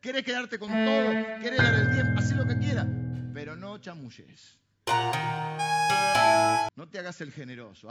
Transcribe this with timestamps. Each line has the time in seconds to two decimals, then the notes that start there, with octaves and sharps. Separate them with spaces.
0.69 A3
1.58 E1 G#2 G6 C7
4.87 A#2 F#5 A#5
5.13 D#3
5.59 G#5
5.90 G3
6.15 A2 E4 A5